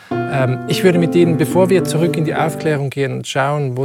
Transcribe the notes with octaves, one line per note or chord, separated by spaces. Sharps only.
B2 F4
B2
A3
C4
B2
B2
D3
D3
G3